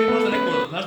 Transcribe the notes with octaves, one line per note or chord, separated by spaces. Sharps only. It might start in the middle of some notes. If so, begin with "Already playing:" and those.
Already playing: A3 A4
B3
C#4 B4